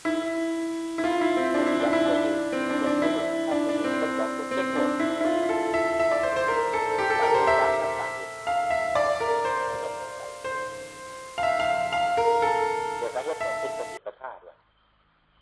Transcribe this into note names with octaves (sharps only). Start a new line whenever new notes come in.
E4
E4
F4
E4
C4
D4
E4
D4
E4
D4
C4
D4
D4
E4
D4
D4
C4
C4
D4
E4
E4
F4
A4
E5
E5
D5
C5
C5
A#4
A4
G4
A4
A#4
C5
E5
F5
E5
D5
A#4
C5
C5
F5
E5
F5
F5
A#4
A4
E5